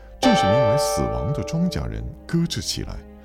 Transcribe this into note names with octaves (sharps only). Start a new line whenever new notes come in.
A4 D5 G5